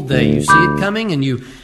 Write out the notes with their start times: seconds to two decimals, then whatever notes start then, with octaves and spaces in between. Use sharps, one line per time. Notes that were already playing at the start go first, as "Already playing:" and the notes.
0.12 D2
0.48 D2 B5 D6 G6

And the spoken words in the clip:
day. You see it coming and you